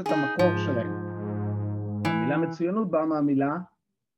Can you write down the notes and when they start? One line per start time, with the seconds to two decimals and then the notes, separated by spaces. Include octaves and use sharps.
0.06 D#4 G#4
0.39 G#2 F3
2.05 E3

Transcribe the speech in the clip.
את המקור שלהם. והמילה מצוינות באה מהמילה